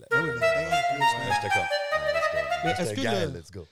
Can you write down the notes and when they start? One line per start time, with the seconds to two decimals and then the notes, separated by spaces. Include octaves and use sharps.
0.11 A#4
0.41 E5
0.71 F5
1.01 A#5
1.30 G#5
1.50 G5
1.70 D5
1.91 D#5
2.06 D5
2.14 E5
2.21 D#5
2.35 E5
2.50 F5
2.65 F#5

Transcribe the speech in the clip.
Ben oui, mais bien plus, man. j'étais comme, alright, let's go, man. Mais est-ce que le- let's go.